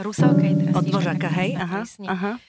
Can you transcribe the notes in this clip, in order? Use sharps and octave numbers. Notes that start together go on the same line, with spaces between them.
D3 E3 F#3 G3 C#4 D4